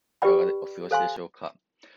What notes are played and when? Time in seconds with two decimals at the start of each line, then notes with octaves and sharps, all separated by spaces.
0.22 G4 B4 D5 G5 B5
0.91 A4 C5 F5 G#5 C6